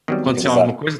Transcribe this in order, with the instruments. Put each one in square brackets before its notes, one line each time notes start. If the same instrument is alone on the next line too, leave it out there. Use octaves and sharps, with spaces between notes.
[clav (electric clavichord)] D#3 F#3 G3 [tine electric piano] B3 C4 F#4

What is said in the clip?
aconteceu alguma coisa?